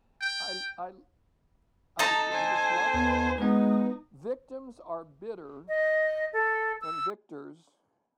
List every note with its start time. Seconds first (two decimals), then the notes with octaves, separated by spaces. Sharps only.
0.21 G5
1.99 D#4 A4 A5 A#5
2.32 C5 G#5
2.94 D#2 B3
3.38 G#3 B3 D#4 B4
5.68 D#5
6.33 A4
6.81 E6